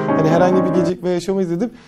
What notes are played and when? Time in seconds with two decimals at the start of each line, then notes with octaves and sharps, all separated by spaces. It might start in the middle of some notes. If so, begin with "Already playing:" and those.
Already playing: C3 D#3 G#3
0.08 C#4 D#4
0.30 C4 D4
0.52 C#4 D#4
0.74 D4 E4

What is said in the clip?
Hani herhangi bir gecikme yaşamayız dedim.